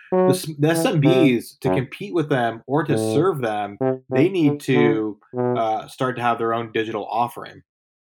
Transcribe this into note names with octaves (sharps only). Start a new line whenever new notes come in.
F#3
E3
C3
F#2
A2
C3
C3
D3
D3
B2